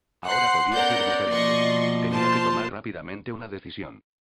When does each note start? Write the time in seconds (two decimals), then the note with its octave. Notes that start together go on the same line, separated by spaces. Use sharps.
0.25 C5 F#5 F#6 C7
0.73 B3 C#4 A#4 D5 F#5 G6
1.31 B2 F3 A#3 D#5 C6 C#6
2.11 F4 C5 A5